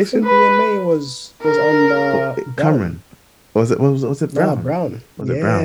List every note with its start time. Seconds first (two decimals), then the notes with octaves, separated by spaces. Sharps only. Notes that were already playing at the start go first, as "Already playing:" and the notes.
0.23 B4
1.43 A#4